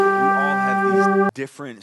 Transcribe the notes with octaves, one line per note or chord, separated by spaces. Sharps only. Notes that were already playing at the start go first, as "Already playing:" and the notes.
Already playing: G3 G4
G3